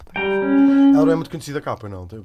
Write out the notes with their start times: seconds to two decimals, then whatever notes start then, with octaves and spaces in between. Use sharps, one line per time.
0.16 G3 G5 A#5
0.42 C#4
0.68 C#4